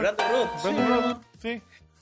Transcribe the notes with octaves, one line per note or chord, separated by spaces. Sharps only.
A#3 G5
B3 E5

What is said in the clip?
Brandon Roth. Brandon sí.